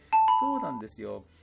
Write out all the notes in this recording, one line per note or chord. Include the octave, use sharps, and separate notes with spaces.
A5
B5